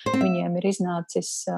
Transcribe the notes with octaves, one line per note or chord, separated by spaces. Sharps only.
C5
C4
E5